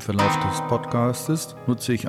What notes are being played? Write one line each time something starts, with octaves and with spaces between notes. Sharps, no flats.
D#3 B3 C4 D#4